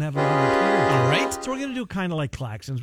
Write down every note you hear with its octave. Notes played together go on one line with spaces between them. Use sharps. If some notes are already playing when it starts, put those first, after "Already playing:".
C#4 F4 G4 G#4 B4 D#5